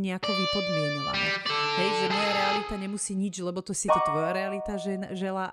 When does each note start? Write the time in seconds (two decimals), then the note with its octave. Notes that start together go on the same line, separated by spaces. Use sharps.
0.24 D5
1.14 G3
1.46 A4 D5
2.11 G#4 A4
3.88 D#5 F#5 A#5 C#6 D6